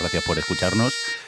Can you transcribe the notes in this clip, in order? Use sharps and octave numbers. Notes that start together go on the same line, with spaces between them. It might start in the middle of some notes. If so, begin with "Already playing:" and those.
Already playing: A4
A#4